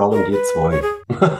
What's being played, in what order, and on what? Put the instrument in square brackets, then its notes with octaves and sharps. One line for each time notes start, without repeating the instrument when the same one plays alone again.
[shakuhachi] A#4
B4
C#5
G#4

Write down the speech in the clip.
allem die zwei.